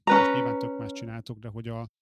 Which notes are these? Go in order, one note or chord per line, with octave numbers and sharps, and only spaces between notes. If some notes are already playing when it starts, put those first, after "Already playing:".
C#4 B4 A#5